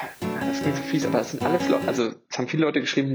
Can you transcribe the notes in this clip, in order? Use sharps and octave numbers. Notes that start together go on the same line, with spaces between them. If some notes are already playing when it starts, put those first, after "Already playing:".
B2 F#3 A3 D4
C#4
C#3 E3 G3
A2 E3 G3
B2 G3 B3
C#4
D3 G3